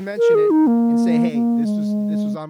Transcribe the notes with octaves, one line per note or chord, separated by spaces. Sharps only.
A#4
G#4
D#4
A#3
A#3
G#3